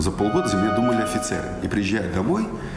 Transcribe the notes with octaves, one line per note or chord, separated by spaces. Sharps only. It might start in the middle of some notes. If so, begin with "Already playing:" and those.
D#5 F#5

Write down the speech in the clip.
За полгода за меня думали офицеры. И приезжая домой,